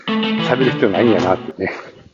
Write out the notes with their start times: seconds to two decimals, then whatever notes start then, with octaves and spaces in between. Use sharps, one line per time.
0.09 A3
0.24 A3
0.39 E3
0.62 D3
0.95 A2
1.07 A2
1.18 B2